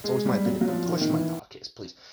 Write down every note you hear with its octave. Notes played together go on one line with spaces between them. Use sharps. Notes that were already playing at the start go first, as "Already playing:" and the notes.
G#3
G3
F#3
F#3
F3
D#3
D#3
E3